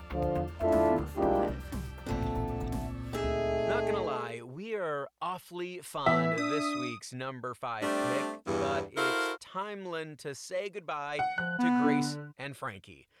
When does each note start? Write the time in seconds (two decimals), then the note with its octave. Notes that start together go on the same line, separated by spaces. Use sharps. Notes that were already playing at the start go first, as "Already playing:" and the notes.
0.13 D3 F3
0.62 A3 D4 E4 F4 A4 E5
1.17 G#3 A#3 D4 E4 F4 G4
2.06 C#2 A#2 D3 A3 C4
3.13 A3 D#4 G#4 E5
6.06 E3 B3 E5
6.38 D4 D#6
7.82 G3 A3 C4 D4
8.47 E2 G2
8.96 E4 F#4 A4 A#4 C5 F5
11.19 F#5
11.38 F3 F#6
11.58 B3
11.84 D3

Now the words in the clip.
Number five. Not gonna lie, we are awfully fond of this week's number five pick, but it's timeline to say goodbye to Grace and Frankie.